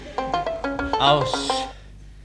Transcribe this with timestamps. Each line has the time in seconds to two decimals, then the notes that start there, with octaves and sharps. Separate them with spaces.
0.18 C4
0.34 F4
0.46 E5
0.64 C#4
0.79 C#4
0.93 A4
1.07 F4
1.21 C5
1.33 C#3
1.50 C4